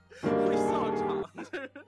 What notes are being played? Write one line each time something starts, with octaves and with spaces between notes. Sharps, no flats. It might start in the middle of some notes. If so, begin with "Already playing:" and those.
F#2 D#3 G3 A#3 D4
G#4
A4
A4
G#4
G4